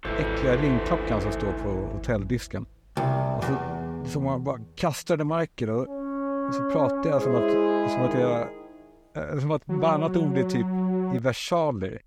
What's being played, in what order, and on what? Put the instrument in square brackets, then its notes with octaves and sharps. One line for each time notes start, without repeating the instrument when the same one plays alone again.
[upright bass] G#1 D2 [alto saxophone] E3 [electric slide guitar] A3 A4 C5
[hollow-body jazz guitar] C2
E2
[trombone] C#4
[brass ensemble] G#3 E4 G#4 [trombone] C5
[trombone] D#3
[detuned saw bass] F#3